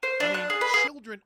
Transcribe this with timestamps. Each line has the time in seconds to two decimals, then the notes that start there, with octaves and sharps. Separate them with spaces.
0.03 C5
0.20 D4
0.34 F#6
0.50 G#4
0.61 B4
0.74 G#4